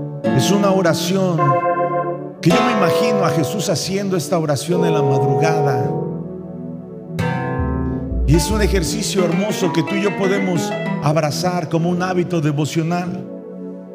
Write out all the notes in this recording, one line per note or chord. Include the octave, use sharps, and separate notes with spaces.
F3 G#3 A3 B3 E4 C#5
F4 C5
A3 B3 C4 G#4
C#3 G#3 B3 A#4
C3 B3
D2
A#1
D4
B1
G#3
G3
A#3
C#3
E4
A#3
B3
D4
G#3
E5
G3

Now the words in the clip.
es una oración que yo me imagino a Jesús haciendo esta oración en la madrugada. Y es un ejercicio hermoso que tú y yo podemos abrazar como un hábito devocional.